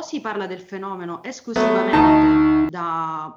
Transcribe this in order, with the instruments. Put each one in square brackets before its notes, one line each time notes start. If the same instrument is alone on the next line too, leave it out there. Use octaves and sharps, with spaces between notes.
[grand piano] F#3 A3 B3
[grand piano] D2 A5 [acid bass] D#4